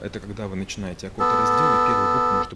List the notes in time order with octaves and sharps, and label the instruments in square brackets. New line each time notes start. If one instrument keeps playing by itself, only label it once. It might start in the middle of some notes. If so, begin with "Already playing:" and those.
[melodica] B3 A4